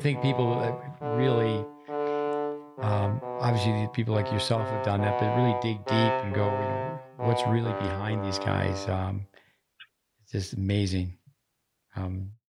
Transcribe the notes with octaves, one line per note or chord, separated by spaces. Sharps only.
B2
D3
D3
C3
B2
C3
C3
B2
C3
C3
B2
G2
G2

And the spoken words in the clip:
think people really, um, obviously, people like yourself have done that, but really dig deep and go, you know, what's really behind these guys. Um, it's just amazing. Um,